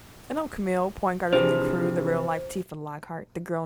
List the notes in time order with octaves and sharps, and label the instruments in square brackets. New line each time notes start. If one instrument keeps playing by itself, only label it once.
[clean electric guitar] C3 E3 F3 [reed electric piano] D4 G4 G#4 [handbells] C5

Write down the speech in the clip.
And I'm Camille, point guard of the crew, the real life Tifa Lockhart, the girl